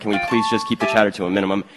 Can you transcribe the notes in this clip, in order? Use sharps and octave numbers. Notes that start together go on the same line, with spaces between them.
F4 G5
A5 C6 C#6
G4 E5 G#5 A5